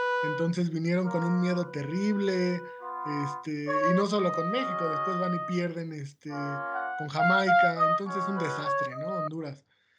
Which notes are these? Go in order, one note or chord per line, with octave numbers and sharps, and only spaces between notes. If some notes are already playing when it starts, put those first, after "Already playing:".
Already playing: B4
A#3 F4 A#4
B4
B3 F4
C#5
D#5
G#3 C#4 F#4
A#3 C#4 F4
F#5
F5
F5
D#5
G#3 C#4 F#4 C#5
B4
C#5
D#5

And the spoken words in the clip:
Entonces vinieron con un miedo terrible, este, y no solo con México, después van y pierden este, con Jamaica, entonces un desastre, ¿no? Honduras.